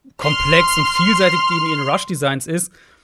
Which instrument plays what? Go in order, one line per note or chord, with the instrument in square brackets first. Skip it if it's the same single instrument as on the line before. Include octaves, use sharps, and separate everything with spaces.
[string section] C6 F6